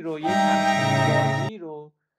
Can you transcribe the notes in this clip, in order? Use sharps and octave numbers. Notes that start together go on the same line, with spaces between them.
G#2 G3 D#4 E5 G5 A#5
A2 C#3